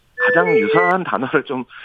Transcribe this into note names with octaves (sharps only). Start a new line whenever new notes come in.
B4 A6
A4
C#7
A4
B6